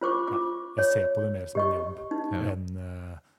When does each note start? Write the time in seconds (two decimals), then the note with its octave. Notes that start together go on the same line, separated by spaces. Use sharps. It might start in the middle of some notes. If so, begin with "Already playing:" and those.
0.01 F4 C5 C#6 D6
0.27 F4 D6
0.78 C#5
1.55 G4 D#5 C#6
2.11 D#4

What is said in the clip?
ja. Jeg ser på det mer som en jobb enn uh,